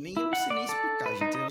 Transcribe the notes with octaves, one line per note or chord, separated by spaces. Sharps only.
E4
F#5
D5
A4
B4
D#4
D#5